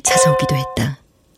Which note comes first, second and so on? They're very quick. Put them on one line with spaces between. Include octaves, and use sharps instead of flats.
F#5 C5 C6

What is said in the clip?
찾아오기도 했다.